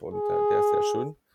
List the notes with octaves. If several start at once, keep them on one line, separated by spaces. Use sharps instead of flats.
G#4